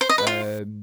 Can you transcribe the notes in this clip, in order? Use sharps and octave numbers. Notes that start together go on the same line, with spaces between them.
C5
D#5
B4
F4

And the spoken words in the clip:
Euh,